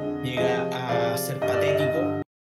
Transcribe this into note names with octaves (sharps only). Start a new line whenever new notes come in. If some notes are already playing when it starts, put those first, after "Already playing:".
Already playing: F2 D3 G#3 D#5
C3 F3 G#3 D#5
C3 F3 G#3 D5 F5
G2 D3 G3 D#5
D5
D#5
D#5
G2 D3 G3